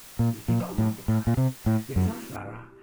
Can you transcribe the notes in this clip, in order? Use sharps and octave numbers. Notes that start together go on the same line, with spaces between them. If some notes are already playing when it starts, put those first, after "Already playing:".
A#2
A#2
A2
A2
A#2
C3
A2
F#2